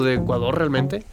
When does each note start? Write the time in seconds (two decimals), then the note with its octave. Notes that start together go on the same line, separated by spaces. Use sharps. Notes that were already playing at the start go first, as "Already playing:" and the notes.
Already playing: F4
0.16 A#1 G#2 F3
0.77 C#3 F#3